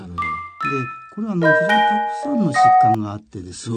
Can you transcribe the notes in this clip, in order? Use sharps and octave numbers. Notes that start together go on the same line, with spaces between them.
D6 C7
E6 A6 D#7
A#4 D#5 B5 G6
G#5 F#6 A#6 D7 G7
D5
F#5 D#6 A#6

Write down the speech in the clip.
はい、でこれはあの非常にたくさんの疾患があってですね。